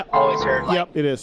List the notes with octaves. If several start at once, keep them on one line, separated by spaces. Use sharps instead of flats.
C3 D#3 A3 F#5 G5 B5 C6
C#2 E3 A#4